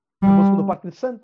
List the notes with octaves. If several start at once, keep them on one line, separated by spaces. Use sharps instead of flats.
G3